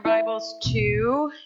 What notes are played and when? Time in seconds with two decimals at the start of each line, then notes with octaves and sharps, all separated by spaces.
0.06 E4
0.65 E1 A1 B2